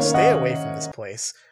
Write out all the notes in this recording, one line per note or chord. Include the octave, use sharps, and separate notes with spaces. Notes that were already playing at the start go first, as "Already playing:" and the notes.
Already playing: D#3 A#3 C#4 C#5 F5
D#5 F#5